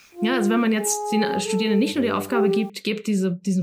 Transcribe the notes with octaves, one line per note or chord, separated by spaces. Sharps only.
F4
G#4
A4
G2
G4